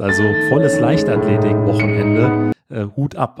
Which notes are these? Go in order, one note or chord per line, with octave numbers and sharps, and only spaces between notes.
A3 A6
D#3
C#4
D#3
G#3
A2
D#4
A2
G#3 C#7
D#4
B3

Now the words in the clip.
Also volles Leichtathletik-Wochenende äh, Hut ab.